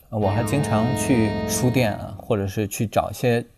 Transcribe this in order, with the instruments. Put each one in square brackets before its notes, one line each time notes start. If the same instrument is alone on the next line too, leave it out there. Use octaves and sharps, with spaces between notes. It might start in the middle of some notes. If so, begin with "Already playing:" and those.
[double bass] C2 F2 [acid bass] G#2 [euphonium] A3 [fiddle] D#4